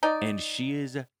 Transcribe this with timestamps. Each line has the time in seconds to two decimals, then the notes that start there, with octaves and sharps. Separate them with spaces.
0.03 D#4 D5